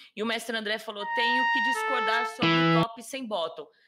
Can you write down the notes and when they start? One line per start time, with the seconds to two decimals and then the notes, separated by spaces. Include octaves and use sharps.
1.02 A#5
1.75 A4
2.43 E3 E5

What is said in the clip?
E o mestre André falou: tenho que discordar sobre o top sem bottom.